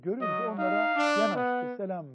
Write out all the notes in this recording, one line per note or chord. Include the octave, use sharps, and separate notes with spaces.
F#3 D#5
D#4 F5
D4
B3 F#5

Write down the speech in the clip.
görünce onlara yanaştı, selam